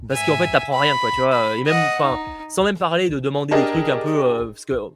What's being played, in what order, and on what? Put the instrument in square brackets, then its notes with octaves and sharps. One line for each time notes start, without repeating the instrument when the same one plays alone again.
[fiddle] E5 G#5
B5
B5
D#5 F#5
D#4
[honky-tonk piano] D4 G4 G#4 A#4 D#5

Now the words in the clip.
Parce qu'en fait, t'apprends rien, quoi, tu vois. Et même, enfin, sans même parler de demander des trucs un peu. euh, parce que,